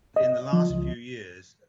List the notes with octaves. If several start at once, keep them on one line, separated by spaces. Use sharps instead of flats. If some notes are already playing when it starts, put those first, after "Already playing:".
D#5
F3
C#2